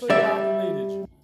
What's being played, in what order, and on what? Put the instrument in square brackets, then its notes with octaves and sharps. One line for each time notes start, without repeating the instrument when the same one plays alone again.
[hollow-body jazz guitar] G3 D5 E5